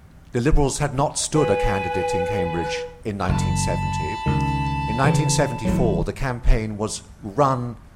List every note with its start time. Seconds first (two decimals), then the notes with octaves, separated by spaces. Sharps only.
1.35 B4 G#5
3.29 F#1 A5 B5
4.26 C#2 D#3
5.04 C#3 E3
5.65 G#1 A2 F#3